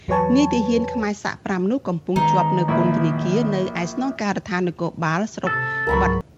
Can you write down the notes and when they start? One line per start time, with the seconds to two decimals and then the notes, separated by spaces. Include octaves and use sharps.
0.08 E2 F#3 B4 C#5 G#5 A5
2.16 D#3 G#3 B3 D#4
2.68 A#1 E4
5.47 C3 A4
5.87 C#2 G#2 F#3 A#4 B5 C#6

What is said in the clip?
នាយទាហានខ្មែរសាក់5នោះកំពុងជាប់នៅពន្ធនាគារនៅឯស្នងការដ្ឋាននគរបាលស្រុក វត្ត